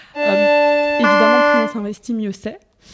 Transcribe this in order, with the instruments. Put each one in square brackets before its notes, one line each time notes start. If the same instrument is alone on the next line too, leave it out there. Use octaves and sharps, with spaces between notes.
[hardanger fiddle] D4 A5
[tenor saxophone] D4 [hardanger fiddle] C6